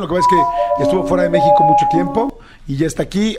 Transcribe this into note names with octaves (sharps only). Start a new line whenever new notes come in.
B5
F5
D5
C#4
D5
G#5
C#4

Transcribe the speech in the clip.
Lo que pasa es que estuvo fuera de México mucho tiempo y ya está aquí.